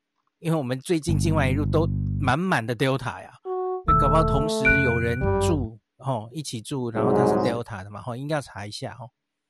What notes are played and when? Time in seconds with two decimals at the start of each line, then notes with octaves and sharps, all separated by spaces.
1.09 G1
3.45 F#4
3.88 E1 D#3 A3 E6
4.65 F2 C3 F#6 D7
5.21 G1 F#2 G3
6.94 C2 G#2 F#3 G#3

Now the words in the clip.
因为我们最近境外一路都满满的 Delta 呀，那搞不好同时有人住。哦，一起住，然后他是。Delta 的嘛，吼，应该要查一下哦。